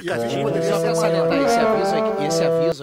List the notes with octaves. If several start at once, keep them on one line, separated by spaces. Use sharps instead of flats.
A#2
C#3
E3
C#4
A#3
A3
G3
A3
G3
E3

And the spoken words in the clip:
e que Castilho. poderia Só para salientar, esse aviso, aí, esse aviso